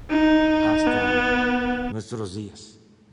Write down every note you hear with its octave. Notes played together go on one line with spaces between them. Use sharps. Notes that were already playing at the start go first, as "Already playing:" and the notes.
D#4
B3